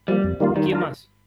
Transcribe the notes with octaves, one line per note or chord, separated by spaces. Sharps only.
F3 G3 A#3
F2
D#3 G3 A#3 F4
D#3 G3
D4 F4 A#4